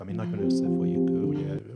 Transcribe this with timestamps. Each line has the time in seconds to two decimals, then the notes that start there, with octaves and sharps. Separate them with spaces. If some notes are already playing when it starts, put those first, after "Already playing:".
0.09 F3
0.37 C4 G4
0.65 F3
0.94 C4 G4
1.23 D3